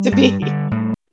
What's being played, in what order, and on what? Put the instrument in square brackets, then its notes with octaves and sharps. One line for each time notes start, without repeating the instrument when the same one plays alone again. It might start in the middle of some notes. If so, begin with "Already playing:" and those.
Already playing: [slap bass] G3
G2
D3
A2